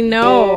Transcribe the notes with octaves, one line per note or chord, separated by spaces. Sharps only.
G3